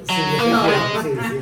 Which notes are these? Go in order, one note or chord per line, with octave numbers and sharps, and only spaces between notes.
F#3
A#3
G#3